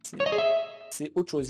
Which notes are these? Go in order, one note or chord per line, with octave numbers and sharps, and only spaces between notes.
C#5
D#5
G#4
E5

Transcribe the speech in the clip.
C'est autre chose.